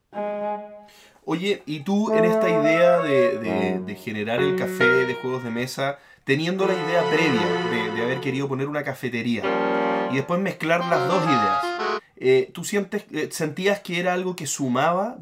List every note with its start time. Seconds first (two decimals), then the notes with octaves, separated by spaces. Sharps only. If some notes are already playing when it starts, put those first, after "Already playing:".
0.14 G#3
2.08 A3
2.65 E5
2.98 C#5
3.45 F#2
4.38 F#3
4.81 A#4
6.60 F3 F#4 A4 B5
9.44 F3 G3 A#3 C#4
10.80 G5 C6
10.92 F#3 C4 F5
11.09 C4 D4
11.26 F5 G#5 D#6
11.63 F4
11.79 G#3 A3 F#4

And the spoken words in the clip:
Oye, ¿y tú en esta idea de, generar el café de juegos de mesa, teniendo la idea previa de, haber querido poner una cafetería y después mezclar las dos ideas, eh, ¿tú sientes, eh, sentías que era algo que sumaba?